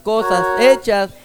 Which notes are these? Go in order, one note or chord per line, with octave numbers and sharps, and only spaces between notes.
F#4 A#4 C#5